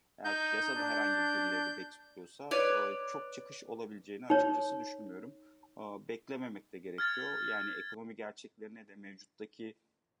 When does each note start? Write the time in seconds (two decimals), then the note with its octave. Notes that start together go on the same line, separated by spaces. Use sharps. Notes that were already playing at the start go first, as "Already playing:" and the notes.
0.25 D#4 G6
0.75 D4
2.51 B4 C#5 D5
4.30 D#4 C#5
6.98 F6 G#6 A6